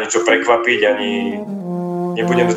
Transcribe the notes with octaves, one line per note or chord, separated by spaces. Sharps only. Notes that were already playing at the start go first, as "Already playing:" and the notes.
F4
C#4
F4
G#4
C4
C4
A#3
G#3
G3
F3
F3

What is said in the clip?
ani čo prekvapiť, ani nebudem z